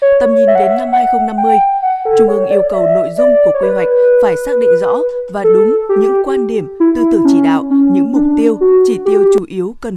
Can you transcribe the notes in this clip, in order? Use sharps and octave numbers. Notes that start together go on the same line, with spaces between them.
C#5
E5
F#5
E5
F#5
G5
F#5
A4
C#5
D5
E5
D5
C#5
B4
A4
G4
E4
C#4
C#4
D4
F#4
G4